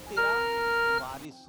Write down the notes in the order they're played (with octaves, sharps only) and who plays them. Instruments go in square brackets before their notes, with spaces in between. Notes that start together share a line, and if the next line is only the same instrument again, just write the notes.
[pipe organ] A#4 F6